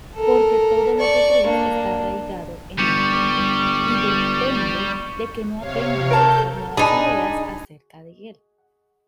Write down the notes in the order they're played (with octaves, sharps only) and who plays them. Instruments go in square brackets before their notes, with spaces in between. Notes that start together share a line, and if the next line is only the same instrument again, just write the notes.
[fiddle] A4 A#4
D5 C#6
A#3 D4
[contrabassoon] G1 [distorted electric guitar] G3 [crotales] C#6 C#7 D#7
[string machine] C3 C#5 F5
[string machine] A4 G6 [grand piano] A#4 A5
[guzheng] D4 [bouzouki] D#4 G#4 [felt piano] A5 B5